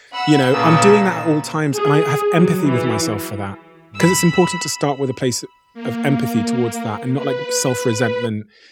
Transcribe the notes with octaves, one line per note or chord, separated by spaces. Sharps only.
F#5 B5 E6
A#2 C#3 A4 B4 E6
G#4
F#3
E3
B5 E6
A#3
B4